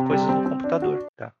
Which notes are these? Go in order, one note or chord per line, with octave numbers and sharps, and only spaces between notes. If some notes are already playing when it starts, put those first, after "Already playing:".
Already playing: C3
G3
C4
C4
D4
F#4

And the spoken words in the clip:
coisas no computador. Tá?